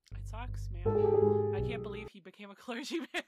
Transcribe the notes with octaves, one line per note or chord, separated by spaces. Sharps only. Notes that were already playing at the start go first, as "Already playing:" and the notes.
G1
G1
G#2 A4
G#4
G4
G#4
G#2
B1